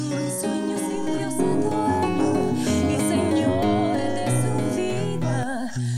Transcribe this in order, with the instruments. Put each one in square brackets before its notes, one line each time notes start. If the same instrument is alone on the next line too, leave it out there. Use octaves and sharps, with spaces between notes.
[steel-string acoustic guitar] F#3
D#4
F#3
D#4
[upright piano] C#3 F#3 [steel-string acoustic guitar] G#3
[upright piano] D#3
G#2 C#3
[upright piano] G#2 [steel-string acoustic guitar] G#3
[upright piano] F#2
[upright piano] G#2 [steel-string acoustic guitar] F#4
[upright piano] G#2 C#3
[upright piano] C#3 F#3 [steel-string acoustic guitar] F#4
[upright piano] B2 D#3
[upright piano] B2 D#3 [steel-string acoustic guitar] G#3
[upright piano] G#2 C#3
[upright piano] G#2 [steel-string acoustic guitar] G#3
[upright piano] F#2
[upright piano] G#2 [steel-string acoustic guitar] C#4
[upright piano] F#2
[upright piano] G#2 [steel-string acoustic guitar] G#3
[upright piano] G#2
[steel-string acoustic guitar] C#4
B2
G#3
B2
B2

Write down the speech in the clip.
Sueños sin Dios de dueño y señor de su vida,